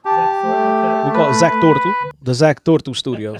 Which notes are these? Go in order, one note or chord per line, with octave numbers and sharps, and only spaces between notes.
G4 A5
A3
B4